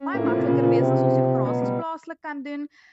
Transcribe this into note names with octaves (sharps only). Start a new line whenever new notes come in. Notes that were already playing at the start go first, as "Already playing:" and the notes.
Already playing: C#4
A2 A#3
F3
C3
A#2 C#3
F3
C3
B2 F#3
G3